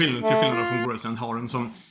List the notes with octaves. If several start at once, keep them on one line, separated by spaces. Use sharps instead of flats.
A3
F4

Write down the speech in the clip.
skillnad, till skillnad från World's End Harem som...